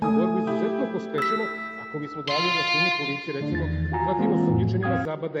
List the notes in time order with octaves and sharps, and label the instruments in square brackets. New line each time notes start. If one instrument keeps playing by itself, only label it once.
[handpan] A3 [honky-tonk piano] G#5 D#6
[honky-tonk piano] E4 G4
[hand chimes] E6 B6
[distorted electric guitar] F5 C6
[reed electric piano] D3 A3 D4
E2 D#3 A6
F4 F#4 G#5 A#5
E3 G#3 A#3 C4 F4 F#4
F2 A2
D#2 C4 F5 G5 D#6 G#6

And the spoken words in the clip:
tu borbu izuzetno pospešilo ako bismo dali ovlašćenje policije, recimo, da tim osumnjičenima zabada